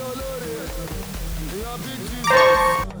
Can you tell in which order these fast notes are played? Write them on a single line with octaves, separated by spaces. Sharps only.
D6 A#5 C5 A5 C#6